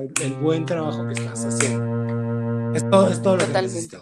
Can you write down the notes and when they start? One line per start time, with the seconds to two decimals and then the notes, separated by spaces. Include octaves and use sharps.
0.17 C3
0.75 A#2
1.33 A#2